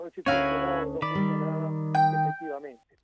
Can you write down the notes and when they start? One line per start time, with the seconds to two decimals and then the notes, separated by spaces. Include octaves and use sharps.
0.26 D2 C#4 E4 F#4 A#4 C#5 F5 G#5
1.02 D#3 D5 B5 D6
1.15 G3
1.95 G5